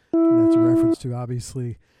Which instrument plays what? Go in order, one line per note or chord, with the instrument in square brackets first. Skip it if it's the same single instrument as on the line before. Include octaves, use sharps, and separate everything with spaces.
[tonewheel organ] E4